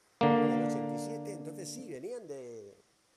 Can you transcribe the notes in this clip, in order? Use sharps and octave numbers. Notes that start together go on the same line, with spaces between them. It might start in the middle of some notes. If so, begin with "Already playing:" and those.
D3 A#3